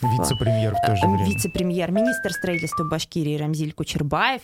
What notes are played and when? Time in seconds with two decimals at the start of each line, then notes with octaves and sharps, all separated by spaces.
0.04 A5
0.32 F#7
0.46 E5
0.74 F5
1.01 A5
1.31 E7
1.56 D5
1.96 E5
2.07 G6
2.34 G#6
2.54 C#7
2.72 D6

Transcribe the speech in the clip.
Вице-премьер в то же время. Вице-премьер, министр строительства Башкирии Рамзиль Кучербаев.